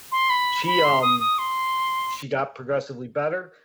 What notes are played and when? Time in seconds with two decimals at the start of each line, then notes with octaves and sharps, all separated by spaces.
0.12 C6
0.30 B5
0.66 B5
0.84 C6
1.02 D#6
1.20 D#6
1.38 C6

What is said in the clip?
She um she got progressively better.